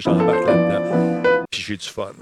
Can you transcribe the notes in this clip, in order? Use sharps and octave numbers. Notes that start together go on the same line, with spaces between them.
F3 B3 E4
A4
C5
F3 B3 E4 D5
F3 B3 E4
B4